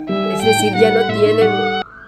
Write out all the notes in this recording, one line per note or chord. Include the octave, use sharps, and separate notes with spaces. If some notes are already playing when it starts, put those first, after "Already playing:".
Already playing: D#4
G3 E5
A4
A2 G5
D#4
G3 F#5
A4
A2 E5
D#4
G3 F#5
A4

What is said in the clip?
Es decir, ya no tienen